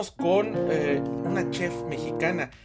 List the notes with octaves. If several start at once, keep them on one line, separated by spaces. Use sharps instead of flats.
A#2 C#4
F3
C#3
C#2
A#2 A#3
D#3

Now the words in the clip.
con eh, una chef mexicana